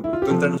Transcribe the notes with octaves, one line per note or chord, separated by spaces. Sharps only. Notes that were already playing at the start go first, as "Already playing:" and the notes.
E4
F4
G4
C3 F3 A4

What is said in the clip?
güey. Tú entrenas,